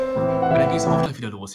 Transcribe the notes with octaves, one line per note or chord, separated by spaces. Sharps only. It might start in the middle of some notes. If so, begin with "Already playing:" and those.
Already playing: C4 C5
A2 E3
F#5
A2 E3 E4 E5
C3 E3